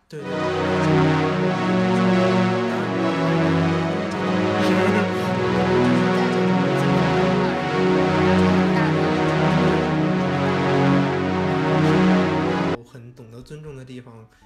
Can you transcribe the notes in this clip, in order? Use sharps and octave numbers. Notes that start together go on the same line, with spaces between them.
F#2 D#3 F#3 B4 D#5
A#4 C#5
A#2 F#3 C#5 E5
C#5 E5
F#2 E3 B4 D#5
C#5 E5
D#5 F#5
G#2 F#3
B4 D#5
A#4 C#5
E2 B2 F#3
G#4 B4
F#4 A#4
E2 C#3 F#3
F#4 A#4
G#4 B4
F#2 D#3 F#3 F#4 A#4
E4 G#4
E2 D#3 F#3
D#4 F#4
C#4 E4
F#2 C#3 F#3 D#4 F#4
E4 G#4
C#4 E4
F#2 D#3 F#3 D#4 F#4
E4 G#4
F#2 E3 G#4 B4